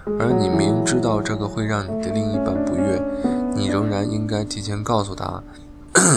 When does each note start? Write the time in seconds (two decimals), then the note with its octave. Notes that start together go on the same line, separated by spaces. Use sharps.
0.07 G#3
0.30 F#3
0.53 E3
1.88 A3
2.10 A3
2.34 C#4
2.55 D4
2.78 C#4
3.24 B3
3.68 D4